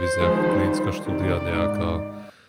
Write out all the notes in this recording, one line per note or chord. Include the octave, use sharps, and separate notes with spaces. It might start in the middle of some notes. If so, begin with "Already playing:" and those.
Already playing: C5
F3 G#3
D#3
F3
D#3 G3
C3 D#3 D5
C3 D#3
G#2